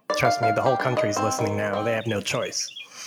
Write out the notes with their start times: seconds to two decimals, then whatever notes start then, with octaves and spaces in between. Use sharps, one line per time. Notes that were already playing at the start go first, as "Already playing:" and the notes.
0.10 D5
0.25 F5
0.43 F5
0.66 G4
0.80 D4
0.97 D#5
1.17 C4
1.39 D#3
1.73 C4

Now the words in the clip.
trust me, the whole country's listening now. They have no choice.